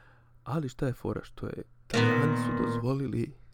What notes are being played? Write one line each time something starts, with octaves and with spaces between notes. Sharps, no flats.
A#2 D#3 B3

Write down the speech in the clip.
ali šta je fora što je, italijani su dozvolili